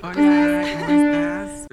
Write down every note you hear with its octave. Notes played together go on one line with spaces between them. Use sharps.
D4
D4